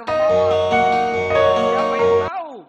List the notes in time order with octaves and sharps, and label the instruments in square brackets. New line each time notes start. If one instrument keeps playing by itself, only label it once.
[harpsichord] D#4 [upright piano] D#5
[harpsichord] F#2
F#3
[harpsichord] A#3 [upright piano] F#5
[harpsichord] D#4
F#2
[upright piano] D#5
[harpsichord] F#3 [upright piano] C#5
[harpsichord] A#3
D#4
[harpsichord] F#2 [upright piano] A#4